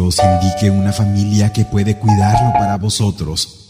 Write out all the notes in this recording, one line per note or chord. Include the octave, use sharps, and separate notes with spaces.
D5 F#5
G#5
F#5
F5 G#5
F5 G#5